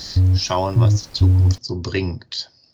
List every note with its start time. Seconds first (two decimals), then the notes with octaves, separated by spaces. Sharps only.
0.16 F#2
0.76 A#2
0.85 G#2
1.21 F#2